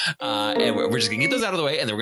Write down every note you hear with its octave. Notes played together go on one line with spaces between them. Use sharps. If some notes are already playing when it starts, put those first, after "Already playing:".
D4 C5
A#3 G#4 A#4
C#4 C#5 C#7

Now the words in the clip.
uh, and we're, we're just gonna get those out of the way, and then we're